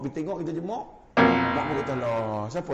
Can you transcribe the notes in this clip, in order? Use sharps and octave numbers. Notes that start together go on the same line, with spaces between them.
B1 F2 A#3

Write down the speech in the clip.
pergi tengok kita jemuk. Mak pun kata lah. Siapa